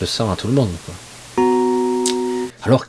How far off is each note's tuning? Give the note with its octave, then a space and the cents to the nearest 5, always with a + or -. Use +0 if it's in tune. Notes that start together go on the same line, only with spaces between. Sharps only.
B3 +35 F#4 +0 A#5 +0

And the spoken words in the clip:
le sang à tout le monde. Alors,